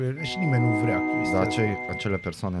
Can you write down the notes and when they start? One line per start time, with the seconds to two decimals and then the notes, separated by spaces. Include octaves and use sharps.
0.17 B2 C7
0.54 D#4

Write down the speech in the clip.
ele. Și nimeni nu vrea chestia Dar asta. acei, acele persoane